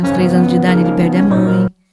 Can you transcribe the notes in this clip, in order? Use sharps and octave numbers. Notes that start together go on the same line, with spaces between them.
G#1 F#2 C#3 G#3 C#4
B3
B3
D#2 C#3 F3 G#3 A#3 D#4
A#3
B3
C#4
A#1 A#2 F#3 D#4
A#4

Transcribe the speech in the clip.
Aos três anos de idade ele perde a mãe,